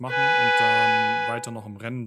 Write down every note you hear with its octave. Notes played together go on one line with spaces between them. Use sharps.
B4 G#5